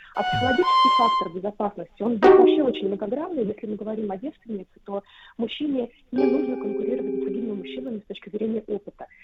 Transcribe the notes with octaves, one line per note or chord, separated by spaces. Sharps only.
F#5
C6
D#4 F#4 G4
C4 G4 G#4